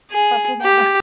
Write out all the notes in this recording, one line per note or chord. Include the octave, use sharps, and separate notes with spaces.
G#4
G4